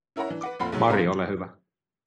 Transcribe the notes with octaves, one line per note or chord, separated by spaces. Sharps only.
C#4 E4 A#4 C#5 F#5 A#5
E3 D4
B4 F#5 D6
F1 A#2 C4 F4 F#5 B5
B1 G#2 F#3
C4 D#4 G#4 C5 F5 A#5